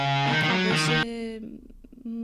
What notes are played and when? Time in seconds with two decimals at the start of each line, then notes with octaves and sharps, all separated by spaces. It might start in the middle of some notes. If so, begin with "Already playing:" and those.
Already playing: C#3
0.26 D#3
0.43 D#3
0.50 F#3
0.72 D#3
0.88 D#3